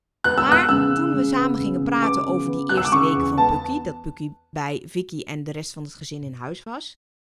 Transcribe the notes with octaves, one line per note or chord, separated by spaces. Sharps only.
B3 F#6
E6
B3 F#6
C#3 E6
C#3
C#3
B3
C#3
C#3
B3 D6
C#3
B3
B3 F#6
E6
D6
C#3 C#6
E2
B3 A5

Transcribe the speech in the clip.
Maar toen we samen gingen praten over die eerste weken van Pucky, dat Pucky bij Vicky en de rest van het gezin in huis was,